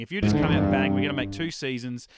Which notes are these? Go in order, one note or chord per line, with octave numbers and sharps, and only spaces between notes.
G#2
D3
E2
G2